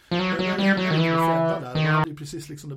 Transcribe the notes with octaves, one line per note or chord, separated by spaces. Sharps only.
F3
F#3
F#3
G3
F#3
D#3
E3
D#3